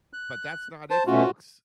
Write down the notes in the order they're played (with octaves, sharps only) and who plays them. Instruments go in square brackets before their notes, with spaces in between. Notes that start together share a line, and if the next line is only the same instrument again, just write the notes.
[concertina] F#6
C5 A5
[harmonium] B2 A3 C#4 [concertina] F4 F#4